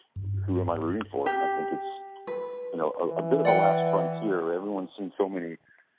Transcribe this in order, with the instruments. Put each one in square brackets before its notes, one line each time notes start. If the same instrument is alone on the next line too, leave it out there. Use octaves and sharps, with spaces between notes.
[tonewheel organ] G2
[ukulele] G4
B4
[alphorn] E3
[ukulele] D5 F#5 G5